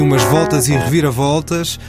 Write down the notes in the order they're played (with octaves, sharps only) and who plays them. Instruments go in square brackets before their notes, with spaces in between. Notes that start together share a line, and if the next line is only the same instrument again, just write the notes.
[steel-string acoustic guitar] F#4
[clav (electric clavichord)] C3 C#4 D4
G#3
E2 G#5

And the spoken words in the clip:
umas voltas e reviravoltas.